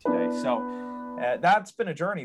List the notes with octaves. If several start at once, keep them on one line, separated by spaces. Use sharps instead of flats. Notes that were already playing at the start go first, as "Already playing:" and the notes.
B3 D4 E4 B4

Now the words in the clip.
today. So uh, that's been a journey.